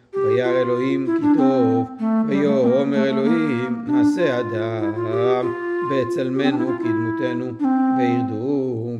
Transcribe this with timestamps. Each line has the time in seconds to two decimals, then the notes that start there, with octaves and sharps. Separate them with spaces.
0.13 G4
0.44 F4
1.06 E4
1.21 D4
1.37 C4
1.99 A3
2.31 G3
2.46 A3
2.62 C4
2.67 A#3
2.93 A3
3.09 A3
3.24 A#3
3.87 D4
4.17 F4
4.79 E4
4.95 F4
5.11 G4
5.41 F4
6.35 G4
6.43 C4
6.51 D4
6.58 E4
6.66 F4
6.82 E4
7.60 D4
7.64 C4